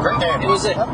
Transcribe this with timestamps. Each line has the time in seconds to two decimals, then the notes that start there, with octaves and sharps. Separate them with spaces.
0.11 D6
0.29 C#6
0.48 C#6